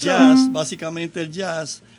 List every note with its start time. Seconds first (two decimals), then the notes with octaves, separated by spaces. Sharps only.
0.18 C4